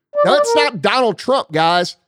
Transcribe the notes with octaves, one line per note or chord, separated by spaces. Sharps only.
D5
F#4
D5
A#4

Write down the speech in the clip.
That's not Donald Trump, guys.